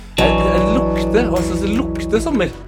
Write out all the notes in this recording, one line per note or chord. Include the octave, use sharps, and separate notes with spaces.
A#1 E3 F#3 D4 C#5 D#5 A5